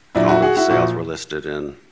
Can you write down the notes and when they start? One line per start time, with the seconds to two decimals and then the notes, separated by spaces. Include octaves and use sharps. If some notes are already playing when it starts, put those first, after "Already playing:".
0.15 A#2 F#3 D4 E4
0.28 E4 F#4
0.42 F#4 G#4
0.57 E4 F#4
0.70 A#2 F3 E4 F#4